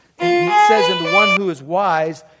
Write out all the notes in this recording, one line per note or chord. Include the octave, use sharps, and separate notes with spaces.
F4
G#4
B4
D5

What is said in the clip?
and it says, And the one who is wise